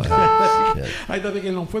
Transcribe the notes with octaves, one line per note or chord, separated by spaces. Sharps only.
A4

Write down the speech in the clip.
É. ainda bem que ele não foi.